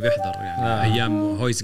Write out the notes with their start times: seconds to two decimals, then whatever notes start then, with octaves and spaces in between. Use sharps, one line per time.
0.01 D5
0.20 G5
1.06 D#4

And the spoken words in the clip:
بيحضر يعني آه. آه. أيام هويس